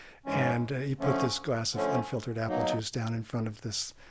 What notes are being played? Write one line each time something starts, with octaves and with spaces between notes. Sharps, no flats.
G#2 E3 G#3 C#4
D3 F3 A3 C#4
D3 F3 A3 C#4
B2 F#3 A#3 D#4